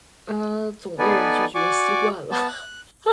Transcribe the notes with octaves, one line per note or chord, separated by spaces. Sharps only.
B3 D#4 A4 B4 D5 G#5
F#4 D5 G#5 C#6 D6
B3 A5
F#6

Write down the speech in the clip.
嗯，总被人拒绝习惯了，